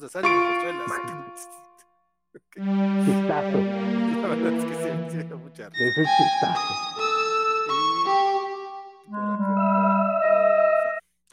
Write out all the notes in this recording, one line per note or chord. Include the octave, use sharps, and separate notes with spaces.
F4 C#6 D7
G3
A#3
E3
A#6
G5 G#5
D#6
A4 E6
C#6
G4
G#3
G3
E5
D#5